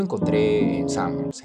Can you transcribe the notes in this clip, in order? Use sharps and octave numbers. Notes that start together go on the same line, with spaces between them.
E2 D4
C#3 E3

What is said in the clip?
encontré en Sammons,